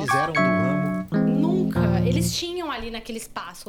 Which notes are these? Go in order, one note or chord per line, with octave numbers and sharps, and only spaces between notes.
G5 C#6 D6 G#6
F#3 D4 E5 C#6 G#6 C#7
E3 G#3 C4
D#2 A#2 F3